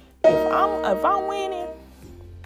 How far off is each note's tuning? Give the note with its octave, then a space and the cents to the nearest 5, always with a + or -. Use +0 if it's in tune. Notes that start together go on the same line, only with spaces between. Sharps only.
A#3 -10 D#4 +15 D#5 -15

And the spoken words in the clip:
if I'm if I'm winning,